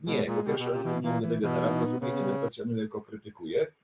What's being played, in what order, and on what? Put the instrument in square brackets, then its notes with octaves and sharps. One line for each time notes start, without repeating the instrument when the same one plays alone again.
[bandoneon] B2 [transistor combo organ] G#3
[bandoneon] A#2 [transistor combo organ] G#3
[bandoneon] B2 [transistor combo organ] G4
[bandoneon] B2
[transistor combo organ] G4
[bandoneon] A#2
[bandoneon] B2 [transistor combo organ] E3
[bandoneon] A#2 A#3 [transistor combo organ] E3
[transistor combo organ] E3
[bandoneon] B2 [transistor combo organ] E3
[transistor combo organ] D#4
B3
[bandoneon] C#3 [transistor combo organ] B3
[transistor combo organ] G3